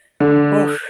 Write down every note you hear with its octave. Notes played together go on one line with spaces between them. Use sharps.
D3